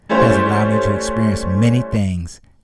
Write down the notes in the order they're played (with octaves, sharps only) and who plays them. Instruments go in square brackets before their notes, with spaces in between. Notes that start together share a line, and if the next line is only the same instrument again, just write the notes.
[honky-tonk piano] E3 G3 A3 C#4 C5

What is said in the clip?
has allowed me to experience many things